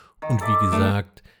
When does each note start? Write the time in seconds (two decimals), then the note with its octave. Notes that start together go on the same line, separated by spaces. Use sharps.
0.22 D#3
0.41 A4 D5 E5
0.72 D#3 A3 D4